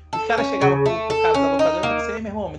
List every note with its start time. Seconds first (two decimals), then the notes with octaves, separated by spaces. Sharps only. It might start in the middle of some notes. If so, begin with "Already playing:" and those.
0.13 A4
0.38 C#4
0.61 C#3
0.86 A3
1.10 A4
1.34 C#4
1.59 D#4
1.83 A#3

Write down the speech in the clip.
Os caras chegavam pro, pro cara da locadora e falavam assim: Ei, meu irmão, me